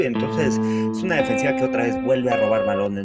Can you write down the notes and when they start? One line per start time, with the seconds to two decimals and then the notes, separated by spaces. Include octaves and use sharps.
0.15 A2
1.19 C4
2.32 C#5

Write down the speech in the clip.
Y entonces es una defensiva que otra vez vuelve a robar balones.